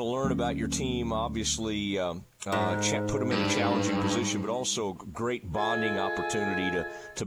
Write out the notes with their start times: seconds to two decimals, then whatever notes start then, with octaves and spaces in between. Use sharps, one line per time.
0.24 D2 F#3 A#3 C#4
2.52 G#2
3.32 G2
5.55 G#3 F4 A4 G#5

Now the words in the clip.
to learn about your team? Obviously, um, uh, put them in a challenging position, but also great bonding opportunity to to